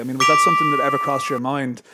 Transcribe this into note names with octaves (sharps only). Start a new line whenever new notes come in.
D6 B6 D7 F7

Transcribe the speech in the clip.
I mean, was that something that ever crossed your mind?